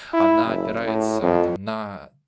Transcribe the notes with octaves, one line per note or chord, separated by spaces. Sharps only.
E4
F#1
A2
F2